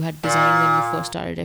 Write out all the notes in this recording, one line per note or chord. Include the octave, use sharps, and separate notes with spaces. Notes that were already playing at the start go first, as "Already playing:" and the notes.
A#2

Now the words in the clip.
had designed when you first started